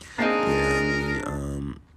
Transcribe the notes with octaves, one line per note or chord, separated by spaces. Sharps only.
A#3 C4 D4 D#4 G#4 A#4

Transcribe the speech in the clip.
Yeah, I mean, um,